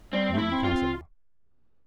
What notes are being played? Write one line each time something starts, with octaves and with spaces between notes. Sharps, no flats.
G3 C4
A3
E4
C4
F4
C4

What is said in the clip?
你依靠什么？